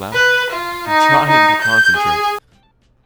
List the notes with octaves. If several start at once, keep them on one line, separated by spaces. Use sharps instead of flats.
B4
F4
D#4
D#4
G6
G#4